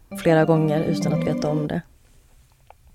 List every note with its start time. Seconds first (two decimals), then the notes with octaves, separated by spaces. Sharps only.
0.11 G3 D5
0.26 D4 F5
0.42 G3
0.56 G3 D5
0.70 D4
0.78 D5
0.85 G3
1.00 E3 C5
1.10 B3 D5
1.20 C5
1.31 D4
1.45 B3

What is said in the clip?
flera gånger utan att veta om det.